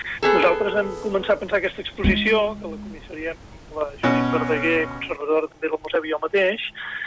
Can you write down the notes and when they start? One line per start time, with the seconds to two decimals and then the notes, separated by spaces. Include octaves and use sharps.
0.23 B3 G#4 A4
2.04 G#3 F4
4.03 B2 C#4